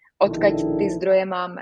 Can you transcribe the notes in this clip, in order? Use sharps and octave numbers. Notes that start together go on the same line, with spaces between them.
A#1 B2 D#3 D4 E4 A4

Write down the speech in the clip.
odkaď ty zdroje máme.